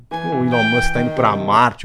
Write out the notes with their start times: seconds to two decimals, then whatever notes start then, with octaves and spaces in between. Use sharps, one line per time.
0.11 E3 G#5
0.32 E3
0.53 G5
0.95 D#3
1.16 C3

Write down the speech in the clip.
o Elon Musk tá indo pra Marte.